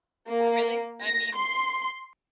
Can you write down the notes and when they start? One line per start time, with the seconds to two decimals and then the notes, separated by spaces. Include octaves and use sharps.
0.27 A#3
1.01 A#6
1.36 C6